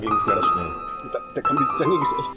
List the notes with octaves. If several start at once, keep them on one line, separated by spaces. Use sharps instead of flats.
D6
D#6
E6
D#6
E6
D#6
D6
C6
B5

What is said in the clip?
ging es ganz dann, schnell. Da, da kam, dann ging es echt